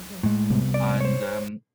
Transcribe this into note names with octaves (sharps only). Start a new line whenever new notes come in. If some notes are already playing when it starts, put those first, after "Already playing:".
A2 G#3
C3 G3 B3
D5
C5 C#5